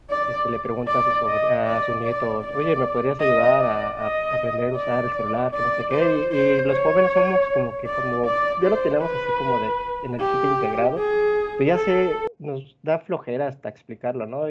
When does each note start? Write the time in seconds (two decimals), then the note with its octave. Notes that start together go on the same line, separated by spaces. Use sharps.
0.10 D5
0.87 D5
1.27 D#5
1.65 D5
2.04 D5
2.43 D5
3.21 D#5
3.60 D5
3.99 D#5
4.76 D5
5.54 D5
5.93 C5
6.32 C5
6.71 C#5
7.87 D5
8.25 D5
8.64 C5
9.03 B4
10.20 G4
10.97 G#4
11.75 A4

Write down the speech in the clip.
este, le pregunta a su, a su nieto, oye, ¿me podrías ayudar a, aprender a usar el celular? Que no sé qué. Y, los jóvenes somos como que, como, ya lo tenemos así como de, en el chip integrado, pues ya se nos da flojera hasta explicarlo, ¿no?